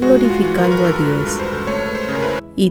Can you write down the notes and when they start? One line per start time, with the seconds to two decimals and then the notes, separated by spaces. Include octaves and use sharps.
0.02 G#3 F#4
0.24 F4
0.30 F#4
0.43 E3
0.57 A#4
0.64 B4
0.72 A#4
0.84 G2 A4
1.12 B4
1.26 G2
1.39 C5
1.67 A3 C#5
1.95 C5
2.09 C#3
2.15 A#4
2.23 B4